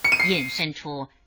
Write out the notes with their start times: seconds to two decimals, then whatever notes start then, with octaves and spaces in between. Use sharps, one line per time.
0.04 C#7
0.12 D#7
0.20 C7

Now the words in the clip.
引申出